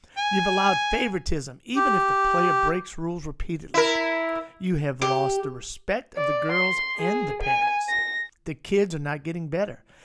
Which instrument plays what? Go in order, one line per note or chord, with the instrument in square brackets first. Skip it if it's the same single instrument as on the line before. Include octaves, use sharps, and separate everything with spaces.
[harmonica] G#5
[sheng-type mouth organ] G4
[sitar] E4 A#4
[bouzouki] G4
[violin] D5
C6
G#4
G#5
A#6